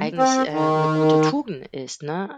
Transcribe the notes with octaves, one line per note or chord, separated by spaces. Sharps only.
C4
D#3